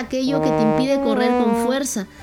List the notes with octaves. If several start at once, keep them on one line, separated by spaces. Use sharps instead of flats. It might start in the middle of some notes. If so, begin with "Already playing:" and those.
D#3
C#4
B3
A#3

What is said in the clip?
aquello que te impide correr con fuerza